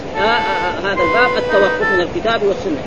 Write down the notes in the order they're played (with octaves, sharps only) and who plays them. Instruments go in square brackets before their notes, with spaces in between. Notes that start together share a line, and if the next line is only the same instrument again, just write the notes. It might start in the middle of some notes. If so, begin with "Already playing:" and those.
[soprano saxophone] A4
[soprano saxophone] B4 [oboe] C6
[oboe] D#4
A4